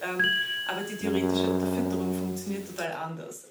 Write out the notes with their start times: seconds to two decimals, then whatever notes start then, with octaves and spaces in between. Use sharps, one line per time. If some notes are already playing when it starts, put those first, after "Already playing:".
0.20 G#6 F#7
1.02 F#2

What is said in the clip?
Ähm, aber die theoretische Unterfütterung funktioniert total anders.